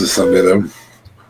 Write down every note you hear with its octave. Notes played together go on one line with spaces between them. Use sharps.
B4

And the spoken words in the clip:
this Sunday, though.